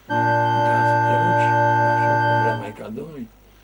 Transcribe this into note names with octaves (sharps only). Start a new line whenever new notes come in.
A#2 D4 G6